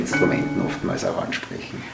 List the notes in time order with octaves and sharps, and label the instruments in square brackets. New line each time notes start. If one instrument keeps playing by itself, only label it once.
[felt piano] D3 C#4 F#6 C#7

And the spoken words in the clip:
Instrumenten oftmals auch ansprechen.